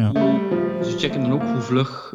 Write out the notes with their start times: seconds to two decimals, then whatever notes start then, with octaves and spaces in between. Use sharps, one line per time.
0.16 A3
0.21 G3
0.51 F3
0.81 F3
1.10 A3
1.40 A#3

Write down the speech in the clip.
ook hoe- ze checken dan ook hoe vlug,